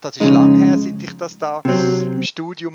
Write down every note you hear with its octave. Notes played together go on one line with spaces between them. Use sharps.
F2 C#3 G#3 D#4
C3 F#3 C4